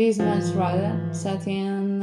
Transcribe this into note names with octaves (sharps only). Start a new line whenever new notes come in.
G#2 E3 F3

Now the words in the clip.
is much rather, Satin